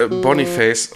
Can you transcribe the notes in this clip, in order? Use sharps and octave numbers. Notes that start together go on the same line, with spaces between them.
F#3
F3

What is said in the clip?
äh, Boniface.